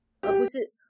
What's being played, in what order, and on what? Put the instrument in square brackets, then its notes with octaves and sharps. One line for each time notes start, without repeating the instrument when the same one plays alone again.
[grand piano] G4